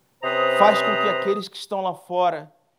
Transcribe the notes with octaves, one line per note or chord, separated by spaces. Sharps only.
C3 C#4 B4 C5 A#5 D#6